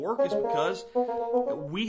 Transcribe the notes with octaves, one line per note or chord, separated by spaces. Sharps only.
C#4
G#3
A#3
B3
A#3
A#3
B3
C#4